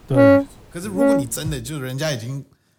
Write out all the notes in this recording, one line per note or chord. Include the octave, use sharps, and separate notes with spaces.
C#4
C#4